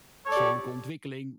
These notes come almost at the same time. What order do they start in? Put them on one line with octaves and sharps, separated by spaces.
C#5 A4 D5 G4